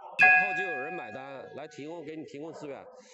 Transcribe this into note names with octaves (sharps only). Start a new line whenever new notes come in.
F#5 G#6 D#7 E7